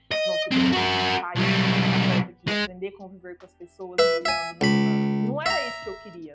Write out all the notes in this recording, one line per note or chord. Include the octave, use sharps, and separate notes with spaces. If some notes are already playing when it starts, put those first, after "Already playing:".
D#5
F#2 C4
F#4 A#4
B1 G3
G#3
B4 E5
E5 G#5
C#2 B5
E5 A#5